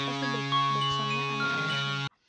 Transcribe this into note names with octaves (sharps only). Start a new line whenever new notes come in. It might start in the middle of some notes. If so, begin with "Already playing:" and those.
Already playing: C#3 C#6
G#6
C#6
F#7
D#7
F3 F6
D#3
C#3 F#7